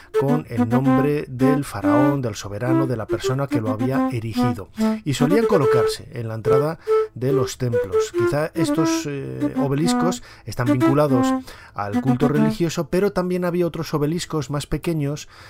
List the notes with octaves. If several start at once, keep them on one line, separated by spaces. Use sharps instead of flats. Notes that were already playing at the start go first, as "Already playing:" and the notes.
A4
B3
B3
B3
C4
C4
D4
E4
F4
G4
D4
C4
C4
C4
B3
A3
B3
D4
A4
B4
A4
A4
A4
G4
B4
A4
F4
E4
D4
E4
D4
C4
B3
D4
E4
C4
B3
B3
B3
A3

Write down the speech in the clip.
con el nombre del faraón, del soberano, de la persona que lo había erigido y solían colocarse en la entrada de los templos. Quizá estos eh, obeliscos están vinculados al culto religioso, pero también había otros obeliscos más pequeños